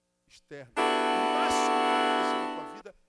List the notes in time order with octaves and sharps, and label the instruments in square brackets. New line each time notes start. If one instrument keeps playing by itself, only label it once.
[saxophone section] B3 D4 E4 F#4 G4 A4